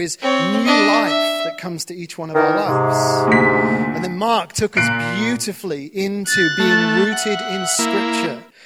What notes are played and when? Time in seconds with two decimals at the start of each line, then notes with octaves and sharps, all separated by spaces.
0.22 C4 C#5
0.65 D4 D#5
1.07 E5
2.34 D#3 E3 A#4
2.67 G#2 C3
3.27 D2 A#2 B6
4.77 A#2 F#6 C7 D7
6.28 F#6 A6
6.59 A3
7.12 E5 F#5
7.79 A#3 E4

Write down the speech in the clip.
is new life that comes to each one of our lives. And then Mark took us beautifully into being rooted in Scripture,